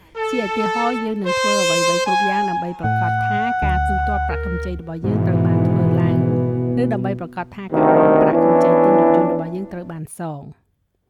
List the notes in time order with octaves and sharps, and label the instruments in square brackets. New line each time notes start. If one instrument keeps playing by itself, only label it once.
[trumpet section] A4
C5
G#5
[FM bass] A2 [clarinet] F#5
[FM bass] D2
[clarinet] A#4
[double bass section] G#1 E3 B3 [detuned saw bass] G#2 [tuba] B2
[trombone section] D2 C3 D#3
E3 B3 C#4 D4 E4